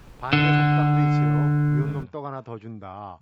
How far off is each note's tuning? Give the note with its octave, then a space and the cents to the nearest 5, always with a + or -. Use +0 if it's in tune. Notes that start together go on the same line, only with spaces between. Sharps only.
D3 +10